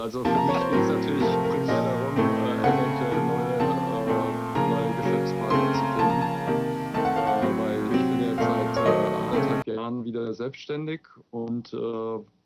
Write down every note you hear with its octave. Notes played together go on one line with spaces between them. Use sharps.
C3 F3 A#3 A5
A#5
C#5
C5
A2 F#3 C4 A#4
C3 F3 A3 C4 A#4
A#4
A#4
A#2 F3 A#3 D#5
A2 A3 C4
C#3 A3 C4 F#5
C#3 F3 A#3
C#3 F3 C4 A5
A#2 A3 C4
C#3 F3 A#3 A#5
C#3 F#3 A#3
C#3 A3 C4 C6
A#5
C#3 F3 A#3 A5
A#5
A5
C3 D#3 A#3
D#3 A3 C4 A5
F#5
F5
F#5
A2 F#3 C4
C3 F#3 C4
A#2 A3 C4 F5
C#5
D#3 F#3 A3 D#5
C#3 A3 C4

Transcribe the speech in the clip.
Also für mich ging es natürlich primär darum, äh, eventuell neue, äh, neue Geschäftspartner zu finden. Äh, weil ich bin jetzt seit äh, anderthalb Jahren wieder selbstständig und äh,